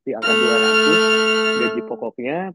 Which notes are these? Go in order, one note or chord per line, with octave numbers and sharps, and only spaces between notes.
A3 F6